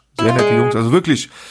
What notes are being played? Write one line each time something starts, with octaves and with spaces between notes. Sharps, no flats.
E4
F4
G#3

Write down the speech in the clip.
Sehr nette Jungs. Also wirklich,